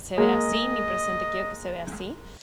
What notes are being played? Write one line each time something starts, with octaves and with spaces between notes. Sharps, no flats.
G#3 A#3 D#5